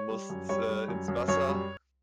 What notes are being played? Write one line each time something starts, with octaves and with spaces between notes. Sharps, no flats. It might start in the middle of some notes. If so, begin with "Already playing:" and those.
Already playing: C#5
G3
F#2
G3 C#5
G3
F#2
F#2
F#2 C#5
G3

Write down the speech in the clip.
musst äh, ins Wasser